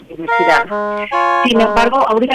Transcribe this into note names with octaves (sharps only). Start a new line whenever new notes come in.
A#4 F5
G#3
F4 C#5 G#5
G#3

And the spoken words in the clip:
universidades. Sin embargo, ahorita